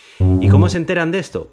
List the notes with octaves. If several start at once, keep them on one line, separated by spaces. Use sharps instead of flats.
F#2
G2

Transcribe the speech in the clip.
¿Y cómo se enteran de esto?